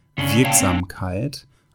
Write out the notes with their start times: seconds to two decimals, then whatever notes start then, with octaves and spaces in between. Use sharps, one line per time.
0.18 C#3 C#4 D4
0.44 A#2 C#5 F5 G5 A5
0.60 C4 D4